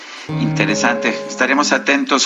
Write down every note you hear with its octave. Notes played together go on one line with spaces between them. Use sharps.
D#3 C#4
G#3 C#5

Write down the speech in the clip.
interesante. Estaremos atentos.